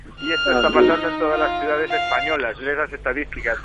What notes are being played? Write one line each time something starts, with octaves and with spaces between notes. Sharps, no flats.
F6
D#4
F4
F5